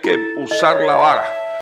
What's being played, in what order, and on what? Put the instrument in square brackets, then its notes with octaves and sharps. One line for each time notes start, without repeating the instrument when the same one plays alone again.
[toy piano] E4 [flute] A4
[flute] A4 [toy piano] D#5
[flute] B4
C#5
[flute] E5 [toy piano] A5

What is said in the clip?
que usar la vara.